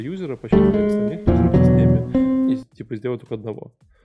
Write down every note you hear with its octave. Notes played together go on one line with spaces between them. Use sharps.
D2 G3 A3
G#3
E2 A#2 E3 F3
E2 B2 D3 F#3
C4